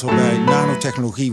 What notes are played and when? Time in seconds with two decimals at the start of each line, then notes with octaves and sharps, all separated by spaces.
0.08 A2 F#3 A4 A5
0.47 B4 B5